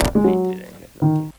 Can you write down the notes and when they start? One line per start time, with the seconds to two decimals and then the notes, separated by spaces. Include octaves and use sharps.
0.15 G#3
0.24 F#3
1.02 D#3